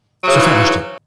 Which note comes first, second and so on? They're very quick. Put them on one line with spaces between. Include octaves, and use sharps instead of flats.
F#3 C#3 E3 G#2